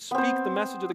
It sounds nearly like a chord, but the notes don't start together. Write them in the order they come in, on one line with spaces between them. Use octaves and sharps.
B3 C4 C5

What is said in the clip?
speak the message of the